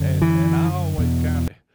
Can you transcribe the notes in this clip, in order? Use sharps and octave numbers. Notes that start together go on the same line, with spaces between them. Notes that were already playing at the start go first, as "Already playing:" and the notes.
Already playing: F#2 D3
E3
E2 B2